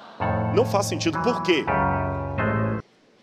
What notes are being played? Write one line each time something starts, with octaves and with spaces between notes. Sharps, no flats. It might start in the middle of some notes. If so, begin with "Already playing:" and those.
F2 A2 D#3 A4 C#5 F#5
E3 F#3
C#2 F#2 C#3 G4 A4 B4
A1 G#3 A3 C5 D#5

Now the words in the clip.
Não faz sentido. Por quê?